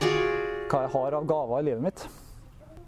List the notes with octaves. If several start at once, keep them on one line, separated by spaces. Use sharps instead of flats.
F4 F#4 G#4 D5